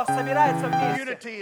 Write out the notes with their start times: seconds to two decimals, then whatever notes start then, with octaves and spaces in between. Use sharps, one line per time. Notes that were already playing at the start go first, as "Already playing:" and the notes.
0.08 C#3 G5
0.46 E3
0.73 G5
0.82 C#3 F#5